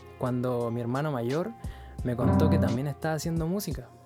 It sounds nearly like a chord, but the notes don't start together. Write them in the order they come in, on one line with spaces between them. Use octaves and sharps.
C3 F#2 G3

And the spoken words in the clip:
cuando mi hermano mayor me contó que también estaba haciendo música.